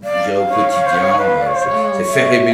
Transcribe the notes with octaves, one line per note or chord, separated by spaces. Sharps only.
D5 F5
C#5
C#5
C5
C#5
B4
D5
C#5
C5
C#5
E5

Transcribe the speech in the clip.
au quotidien c'est, ah. c'est faire aimer